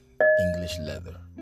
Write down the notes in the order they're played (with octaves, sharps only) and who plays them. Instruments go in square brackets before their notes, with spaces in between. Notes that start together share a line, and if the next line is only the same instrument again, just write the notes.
[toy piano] D#5